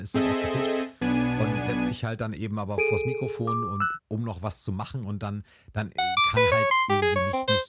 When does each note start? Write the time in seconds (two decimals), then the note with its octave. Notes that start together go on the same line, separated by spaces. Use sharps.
0.14 C4 G#4 A4 D#5 E5
1.01 B1 B3 D4 G#5 D#7
2.78 G#4 A4 D7 D#7
3.47 D6
3.80 E6 F#6
5.98 F#5
6.17 D6
6.37 B4
6.52 C#5
6.71 C6
6.89 G4
7.02 G#4
7.16 C#5
7.33 C4
7.48 C5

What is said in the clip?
ist halt auch kaputt und setzt sich halt dann eben aber vors Mikrofon und um noch was zu machen und dann, dann äh, kann halt irgendwie nicht, nicht